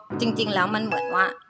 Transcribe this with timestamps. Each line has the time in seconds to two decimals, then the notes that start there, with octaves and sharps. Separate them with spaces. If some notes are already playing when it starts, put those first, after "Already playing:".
0.10 G#2 B2 D3
0.92 B4 G#5 E7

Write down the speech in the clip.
จริง ๆ แล้วมันเหมือนว่า